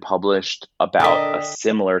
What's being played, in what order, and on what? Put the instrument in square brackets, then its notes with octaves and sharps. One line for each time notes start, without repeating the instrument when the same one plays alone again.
[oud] D3 A#4 D#5 [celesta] G5 D#6 B6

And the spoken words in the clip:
published about a similar